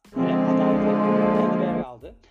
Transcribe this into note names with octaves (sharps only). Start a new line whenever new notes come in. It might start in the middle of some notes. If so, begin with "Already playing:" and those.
D3 F3 G#3 C4
C4
A#3